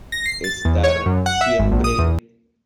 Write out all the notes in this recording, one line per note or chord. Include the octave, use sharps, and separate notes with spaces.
A#6
C7
A6
E2
C#5
F#2
F#5
E5
G#1
A#1
D#6
E2